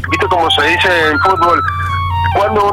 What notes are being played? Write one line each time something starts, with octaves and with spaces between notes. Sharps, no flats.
C#6
A#5
G5
A5
A#5
E6
F6
E6
E6
D6
C#6
A#5
G5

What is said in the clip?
viste como se dice en fútbol, cuando